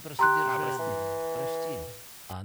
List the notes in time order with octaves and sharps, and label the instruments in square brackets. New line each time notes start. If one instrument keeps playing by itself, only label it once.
[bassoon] G4 [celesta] A#5 C6 F#6
[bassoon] E3